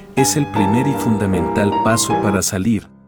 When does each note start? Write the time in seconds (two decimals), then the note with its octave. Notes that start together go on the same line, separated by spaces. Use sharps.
0.17 G2 G#5
0.56 E3 G3 A#3 A5
0.94 G2
1.33 E3 G3 A#3
1.72 A2 A#5
1.91 C6
2.10 E3 G3 A#3 G#5